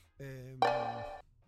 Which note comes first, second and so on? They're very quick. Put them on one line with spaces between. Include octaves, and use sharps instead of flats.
G5 D5 G#5